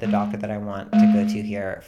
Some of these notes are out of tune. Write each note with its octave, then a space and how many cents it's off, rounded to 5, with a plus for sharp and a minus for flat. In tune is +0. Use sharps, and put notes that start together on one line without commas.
G#3 +0
G#3 +35